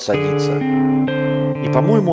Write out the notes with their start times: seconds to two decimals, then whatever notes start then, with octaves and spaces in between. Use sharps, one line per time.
0.14 D3 G#4
0.61 C4
1.08 D3 C5
1.55 D3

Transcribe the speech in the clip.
садится. И, по-моему,